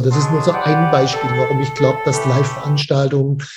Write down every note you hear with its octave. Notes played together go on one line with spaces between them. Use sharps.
B2 F#3 G#3 G#4 A5 C6
G4 B4 C5 D5 F#5
A4
A4
E3 A3 C#4 G4 B4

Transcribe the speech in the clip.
Das ist nur so ein Beispiel, warum ich glaube, dass Live-Veranstaltungen